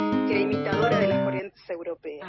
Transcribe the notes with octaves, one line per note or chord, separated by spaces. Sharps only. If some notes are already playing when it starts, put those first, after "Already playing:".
Already playing: G#3 D#4
C4
D3
D3
D#3 A#4
F5
G3 D#5
D5
C3